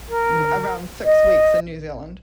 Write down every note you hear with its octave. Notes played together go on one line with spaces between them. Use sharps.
A#4
D#5